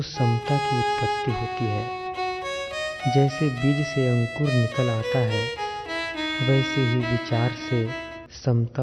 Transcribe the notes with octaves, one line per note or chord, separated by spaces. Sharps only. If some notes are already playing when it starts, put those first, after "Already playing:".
G#4
G#4
F#4
F#4
C#5
D#5
F#5
D#5
E5
D#5
C#5
B4
A#4
G#4
E4
D#4
E4
D#4
D#4
E4